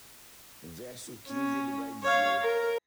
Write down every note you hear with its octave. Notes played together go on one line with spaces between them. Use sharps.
C#4
C#5 F5
A#4